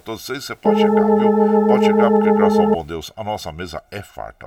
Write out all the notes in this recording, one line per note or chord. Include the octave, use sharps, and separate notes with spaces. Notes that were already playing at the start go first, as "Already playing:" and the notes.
G#3 A4